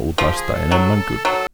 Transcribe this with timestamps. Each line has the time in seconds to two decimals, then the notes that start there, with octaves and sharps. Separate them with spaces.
0.18 F3 G4
0.36 G#4
0.54 A4
0.71 F#3
1.25 F#3 A4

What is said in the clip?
Utasta enemmän kyllä,